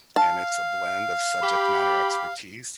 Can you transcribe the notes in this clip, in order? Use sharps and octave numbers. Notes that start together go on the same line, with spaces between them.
F5 A5
G4 B5